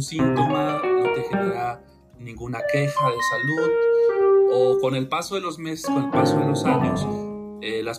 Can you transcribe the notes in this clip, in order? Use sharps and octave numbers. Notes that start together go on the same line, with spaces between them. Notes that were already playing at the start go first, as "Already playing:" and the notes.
C3
G#5
C#5
D5
F#4
A#4
G3
D5
C6
A#6
A#4
G4
C#4 C#5
A2 D#3 C4 D4 F4 F#4
A3 B3 C4
G1 F2 D5
G#3